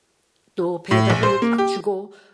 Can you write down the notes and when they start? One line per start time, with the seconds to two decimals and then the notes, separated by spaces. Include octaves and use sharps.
0.91 A2
1.10 A#1
1.23 C5
1.42 A#3
1.58 G4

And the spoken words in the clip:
또 배에다 힘을 딱 주고